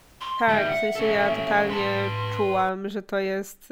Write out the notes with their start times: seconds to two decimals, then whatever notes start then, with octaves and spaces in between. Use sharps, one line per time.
0.21 C6
0.48 D#3 G3 E5
0.69 F#5
0.95 C#4 A4
1.69 B4 A5 C6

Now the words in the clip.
Tak, w sensie ja totalnie czułam, że to jest.